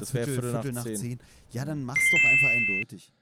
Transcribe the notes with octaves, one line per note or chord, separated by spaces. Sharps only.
C7
G7
E7
E7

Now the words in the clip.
Das wär Viertel, Viertel nach Viertel nach, zehn. zehn. Ja, dann mach's doch einfach eindeutig.